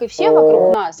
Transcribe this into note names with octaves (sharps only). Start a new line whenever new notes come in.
D#3
F3
F#3